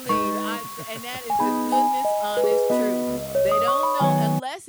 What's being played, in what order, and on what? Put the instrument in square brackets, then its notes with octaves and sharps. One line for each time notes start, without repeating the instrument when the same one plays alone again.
[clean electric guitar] G#3 D#4 B4 [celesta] C#6
[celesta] G#5
[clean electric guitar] B3 D#4 G#4 [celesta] B5
[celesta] G#5
D#5
B4
G#4
B4
[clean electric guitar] B3 F#4 B4 [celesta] D#5
[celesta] C#5
D#6
C#6
B5
[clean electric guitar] D#3 F#3 B3 G#4 C#5 [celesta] G#5